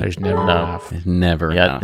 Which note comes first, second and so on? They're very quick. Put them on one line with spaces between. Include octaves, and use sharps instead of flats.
G#4 D5 A4 B5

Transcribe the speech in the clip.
there's never No. enough. There's never Yeah, enough.